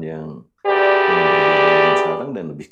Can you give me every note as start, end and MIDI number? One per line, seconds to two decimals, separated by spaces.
0.67 2.29 38
0.67 2.29 67
0.67 2.29 68
0.67 2.29 71
0.67 2.29 74